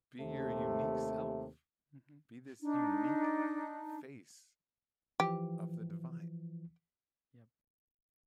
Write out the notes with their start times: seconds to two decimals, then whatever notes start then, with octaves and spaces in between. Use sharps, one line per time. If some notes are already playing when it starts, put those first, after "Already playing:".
0.19 D#2 C3 A3
2.61 D4 D#4
5.20 E3 F3 G4